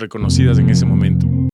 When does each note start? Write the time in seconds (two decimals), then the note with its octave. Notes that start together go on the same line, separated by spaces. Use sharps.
0.21 F2 C3 F3 A#3
0.38 D#3 G3
0.55 F3 A#3
0.72 F3 A#3
0.90 F3
1.24 A#3
1.33 C4